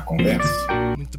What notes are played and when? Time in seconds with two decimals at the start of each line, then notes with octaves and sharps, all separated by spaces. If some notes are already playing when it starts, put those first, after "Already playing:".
0.19 F3 A#3 C4
0.40 D5
0.69 A#2 D4 F#4 A#4 G5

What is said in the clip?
conversa. Muito